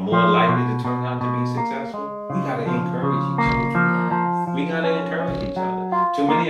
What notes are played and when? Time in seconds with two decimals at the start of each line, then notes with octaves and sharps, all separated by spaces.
0.12 F3
0.48 B2
0.85 B2
1.21 B2
1.57 A#3
1.94 G#3
2.30 C#3
2.66 F3
3.03 C#3
3.38 A#3
3.75 F3
4.11 F3
4.47 F3
4.83 C#4
5.20 C#4
5.56 F#3
5.92 F4
6.29 A#3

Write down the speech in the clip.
more likely to turn out to be successful, we got to encourage each other. Yes. We got to encourage each other. Too many